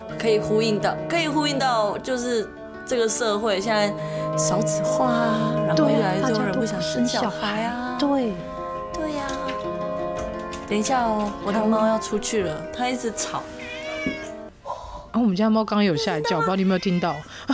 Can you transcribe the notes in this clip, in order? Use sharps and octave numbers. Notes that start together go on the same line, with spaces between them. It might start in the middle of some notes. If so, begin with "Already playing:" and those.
Already playing: F#3 A3
D#3
F#3
D#3
A3
D#3
F#3
D#3
F#4
A3
D4
A3
F#4
A3
D4
A3
F#4
A3
D4
A3
C4
D#3
G#3
D#3
C4
D#3
G#3
D#3
C4
D#3
G#3
D#3
G#4
B3
D#4
B4
G#4
B3
D#4
B4
G#4
B3
D#4
B4
C4
F3
G#3
F3
C4
F3
G#3
F3
C4
F3
G#3
F3
C#4
F3
A3
F4
C#4
F3
A3
F4
C#4
F3
A3
F4
G4
B3
D#4
A#4
G4
B3
D#4
A#4
G4
B3
D#4
A#4
G4
A3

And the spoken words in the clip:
可以呼应到，可以呼应到，就是。这个社会现在少子化啊，然后越来越多人不想生小孩啊。对，对呀、啊。等一下哦，我的猫要出去了，它一直吵。啊，我们家猫刚刚有下来叫，不知道你有没有听到？